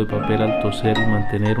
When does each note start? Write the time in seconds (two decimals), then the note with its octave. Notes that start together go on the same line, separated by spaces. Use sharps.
0.10 G#2 D#3 A#3 C#4 F4
0.23 G#5
0.31 F#5
0.40 F5
0.47 B2 A#3 C#4 F4 D#5
0.66 F5
0.84 C#3 F#3 C#4 F#5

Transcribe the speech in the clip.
de papel al toser y mantener